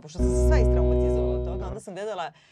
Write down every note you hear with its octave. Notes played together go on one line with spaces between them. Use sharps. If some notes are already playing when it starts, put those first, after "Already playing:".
B1 B2 D#3